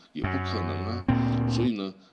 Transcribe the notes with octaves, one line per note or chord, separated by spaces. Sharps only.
F#2
D2 A#2 C4